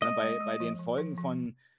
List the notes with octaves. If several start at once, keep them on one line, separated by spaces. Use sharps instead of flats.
G#3 D#5
G#3
G#3
F3
F3
F3
F3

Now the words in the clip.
Ne? Bei, bei den Folgen von